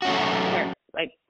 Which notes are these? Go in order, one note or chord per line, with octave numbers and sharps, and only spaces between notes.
F#3 A3 C#4 F#4